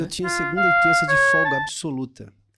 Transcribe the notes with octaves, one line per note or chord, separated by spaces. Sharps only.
F4
F5
C#5
A5